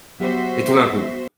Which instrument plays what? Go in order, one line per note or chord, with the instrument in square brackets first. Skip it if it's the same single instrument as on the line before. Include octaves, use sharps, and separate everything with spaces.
[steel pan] F#3 G4 [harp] B3 [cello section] F#4 C5 E5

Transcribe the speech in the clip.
Et tout d'un coup,